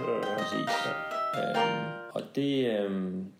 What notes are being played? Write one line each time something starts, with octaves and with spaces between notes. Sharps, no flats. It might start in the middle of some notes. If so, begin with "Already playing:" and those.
Already playing: G4 C5 D#5
G5
D#5
D#5
D#4 G4 B4 D#5 F5
E5
F5
F4 A#4 D5 G5